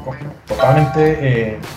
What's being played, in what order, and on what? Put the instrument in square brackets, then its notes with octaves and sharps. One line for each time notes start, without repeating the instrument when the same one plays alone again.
[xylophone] E5 C#6 F6 [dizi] G5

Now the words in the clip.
totalmente eh,